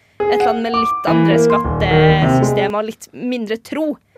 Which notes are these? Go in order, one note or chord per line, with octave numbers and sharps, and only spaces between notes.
G#4
F#5
D6
E3
A#3
C6
D#1
D#3
D#2
C3
G#3